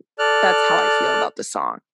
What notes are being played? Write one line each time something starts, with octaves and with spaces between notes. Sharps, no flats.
A4 D5 F6 F#6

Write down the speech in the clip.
that's how I feel about the song.